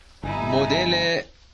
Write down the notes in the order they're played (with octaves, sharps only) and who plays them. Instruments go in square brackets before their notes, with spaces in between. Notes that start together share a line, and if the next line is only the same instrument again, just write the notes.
[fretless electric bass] G1 [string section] D#4 E4 [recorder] G#5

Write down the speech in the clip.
مدل